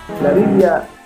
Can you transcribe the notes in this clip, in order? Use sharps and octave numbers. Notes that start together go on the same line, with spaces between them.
E3 G#3
D#3 F#3
C#3 E3
B2 D#3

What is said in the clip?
La Biblia